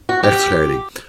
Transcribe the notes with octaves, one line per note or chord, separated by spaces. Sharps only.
F#4
G4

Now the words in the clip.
echtscheiding,